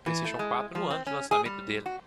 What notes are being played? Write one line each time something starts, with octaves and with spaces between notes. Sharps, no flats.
E3
A3
G#3
F3
C4
C#4
G#4
G3
F#4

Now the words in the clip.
PlayStation 4 no ano de lançamento dele,